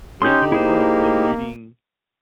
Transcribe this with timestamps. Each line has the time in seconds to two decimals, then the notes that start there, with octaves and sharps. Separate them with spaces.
0.22 C#4 D#4 G4 C6 D#6 G6
0.52 A#3 E4 G#4 C5